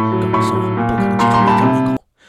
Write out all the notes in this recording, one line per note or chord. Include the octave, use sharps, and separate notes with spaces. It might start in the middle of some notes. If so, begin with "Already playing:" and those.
Already playing: A2 B5 C#6
F#3
A2 B5 C#6
F#3
A#2
G3
A#2 A#5 C6
A#5 C6
G3
A5 B5
C3